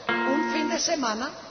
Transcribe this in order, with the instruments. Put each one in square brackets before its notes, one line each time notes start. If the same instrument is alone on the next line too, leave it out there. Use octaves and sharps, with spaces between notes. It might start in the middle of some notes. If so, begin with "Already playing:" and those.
[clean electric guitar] A#3 [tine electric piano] F4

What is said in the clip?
un fin de semana